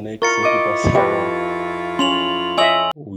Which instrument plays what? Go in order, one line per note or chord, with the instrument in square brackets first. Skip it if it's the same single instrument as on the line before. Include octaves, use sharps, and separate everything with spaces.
[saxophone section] E4 F4 [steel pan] A#4 [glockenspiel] C#6 A6 C#7
[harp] D#5 D6
[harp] F2 [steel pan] G4 B4
[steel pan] C#4 [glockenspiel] C6 F7 F#7
[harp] C#5 [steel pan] D#5 E5 [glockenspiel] G#5 E6 F#7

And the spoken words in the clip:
né, que sempre passava o